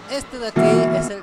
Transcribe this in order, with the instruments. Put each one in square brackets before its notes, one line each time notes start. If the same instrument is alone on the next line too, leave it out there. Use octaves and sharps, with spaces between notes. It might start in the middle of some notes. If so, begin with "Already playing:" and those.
[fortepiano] B2 E3 A#3 [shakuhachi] E5